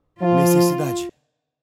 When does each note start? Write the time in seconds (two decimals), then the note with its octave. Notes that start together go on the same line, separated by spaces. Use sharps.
0.21 F3 F4